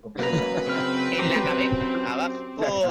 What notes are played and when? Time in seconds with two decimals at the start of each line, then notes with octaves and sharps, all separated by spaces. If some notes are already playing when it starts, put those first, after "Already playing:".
0.19 F#2 A#3 B4 A#5
0.67 C#3 C4 F6
1.19 G4 C5 A#5